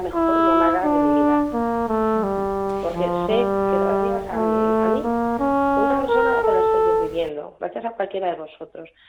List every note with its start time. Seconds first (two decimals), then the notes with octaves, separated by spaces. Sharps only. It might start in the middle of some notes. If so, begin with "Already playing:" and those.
0.14 E4
0.84 D4
1.54 A#3
1.89 A3
2.23 G3
2.95 F3
3.29 G3
4.34 A3
5.04 A#3
5.40 C#4
6.09 A#4
6.44 A4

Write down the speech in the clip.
mejor llamada de mi vida. Porque sé que gracias a mí, a mí una persona va a poder seguir viviendo, gracias a cualquiera de vosotros.